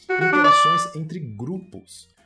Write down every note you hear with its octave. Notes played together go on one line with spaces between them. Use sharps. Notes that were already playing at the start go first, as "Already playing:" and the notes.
F#4
F#4
D4
D5